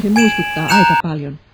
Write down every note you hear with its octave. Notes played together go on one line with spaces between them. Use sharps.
G#5 G#6 D7 E7 F#7
A#5 F#6 G6 C#7 E7 F7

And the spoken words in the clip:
se muistuttaa aika paljon